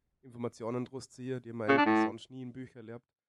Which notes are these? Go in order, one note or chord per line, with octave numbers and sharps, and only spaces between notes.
C#3
D4
A2